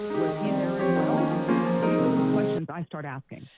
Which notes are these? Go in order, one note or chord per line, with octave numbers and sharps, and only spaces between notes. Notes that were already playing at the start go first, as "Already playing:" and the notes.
Already playing: G#3
D#4 G4
D#3
G3 C4
F3
C4 G4 C#5
D#3
A#3 C#4
F3
A#3 C#4 F4 C5
F3
G#3 D#4 A#4
C3
D#3 G#3
G#3